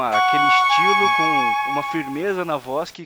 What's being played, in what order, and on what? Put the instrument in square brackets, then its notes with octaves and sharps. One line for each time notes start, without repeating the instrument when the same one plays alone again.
[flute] F#5 [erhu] C#6
[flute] G#5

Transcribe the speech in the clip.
a- aquele estilo, com uma firmeza na voz, que,